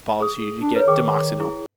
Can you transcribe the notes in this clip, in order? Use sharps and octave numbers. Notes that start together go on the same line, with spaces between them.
G#4 D#6
D4
A#4 B4 C#5
D#3 G#4 G5 D6
E4 G#4